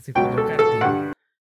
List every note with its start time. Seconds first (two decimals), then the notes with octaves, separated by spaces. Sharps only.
0.15 C#2 B2 F#3 G5
0.38 A4
0.59 A4
0.81 G2 D3 G3 F#5